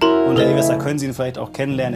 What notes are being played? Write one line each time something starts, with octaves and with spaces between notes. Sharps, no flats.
C#4 E4 F#4 A#4 A#5 C6
C#3 A3 A4 B4 D#5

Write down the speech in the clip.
Und Herr Ewes, da können Sie ihn vielleicht auch kennenlernen.